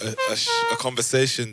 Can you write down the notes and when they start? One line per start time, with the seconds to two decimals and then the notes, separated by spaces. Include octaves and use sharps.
0.18 C5
0.48 A#4